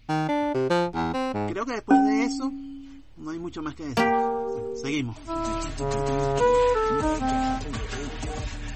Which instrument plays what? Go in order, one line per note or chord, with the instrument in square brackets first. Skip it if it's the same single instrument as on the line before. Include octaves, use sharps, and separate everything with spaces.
[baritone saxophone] D#3
D4
C3
F3
E2
C4
G#2
[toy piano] C#4
[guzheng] A#3 G4
[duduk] E4
C#3
B4
A4
D#4
C4